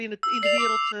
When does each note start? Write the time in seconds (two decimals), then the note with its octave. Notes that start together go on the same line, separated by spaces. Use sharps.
0.23 E6
0.43 D5 C7 F7
0.59 D6